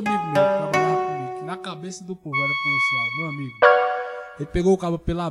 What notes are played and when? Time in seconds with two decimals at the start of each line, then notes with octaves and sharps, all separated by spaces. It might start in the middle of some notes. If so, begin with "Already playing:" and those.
0.06 G#4
0.35 G3
0.74 F#4
2.33 C#6
3.62 B4 D5 F#5 C#6 F6 G#6